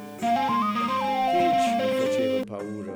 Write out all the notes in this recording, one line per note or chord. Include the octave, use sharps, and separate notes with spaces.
A#3 F5
C4 G#5
A#3 C6
G#3 D#6
A#3 D#6
C4 C6
G#5
G5
F5
C4
C4
A#3
C4 C5
C4
D4
C4